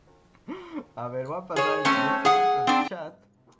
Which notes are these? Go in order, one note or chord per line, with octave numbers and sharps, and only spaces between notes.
G#4 C#5
A3 C4 C#4
G#4 F#5
C4 D4